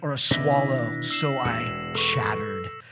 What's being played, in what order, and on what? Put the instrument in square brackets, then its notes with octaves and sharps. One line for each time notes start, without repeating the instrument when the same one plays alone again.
[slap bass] B2 D#3 E3 [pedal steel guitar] D4 E4 [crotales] A#6 B6
[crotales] E6 C7 E7
[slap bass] E1 E2 G#3 [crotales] C#7
[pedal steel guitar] A4 B4 C#6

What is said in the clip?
or a swallow. So I chattered.